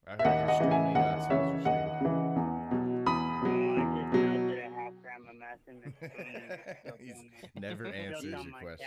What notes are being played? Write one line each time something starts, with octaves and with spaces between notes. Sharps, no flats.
E5
D#2 D#5 F#5
D#5 F#5
C#3 E3
E5 G#5
D#2 D#5 F#5
C#3 E3 C#5 E5
D#2 D#5 F#5
C#3 E3
E2
B2 F#3
E2 B5 D#6
B2 F#3
E2
B2 F#3